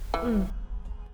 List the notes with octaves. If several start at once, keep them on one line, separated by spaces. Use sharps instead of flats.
E3